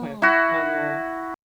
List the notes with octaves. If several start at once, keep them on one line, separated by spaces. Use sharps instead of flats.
E4 F#4